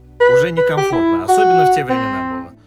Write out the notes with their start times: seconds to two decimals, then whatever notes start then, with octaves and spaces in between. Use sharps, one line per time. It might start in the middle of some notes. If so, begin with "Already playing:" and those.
0.21 B4
0.57 B4
0.77 G4
0.92 E4
1.29 F#4
1.90 C4